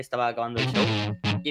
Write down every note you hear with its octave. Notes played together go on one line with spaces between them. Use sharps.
C3
G#2
A2
G#2
G#2